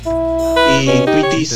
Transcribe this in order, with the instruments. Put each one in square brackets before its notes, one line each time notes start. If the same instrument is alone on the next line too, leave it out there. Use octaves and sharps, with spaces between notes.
[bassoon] E4
[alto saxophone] B4
[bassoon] B2 [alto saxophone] C#4
[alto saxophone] D#4 [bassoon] G4
[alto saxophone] C#5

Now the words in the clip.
Y Tweety sí.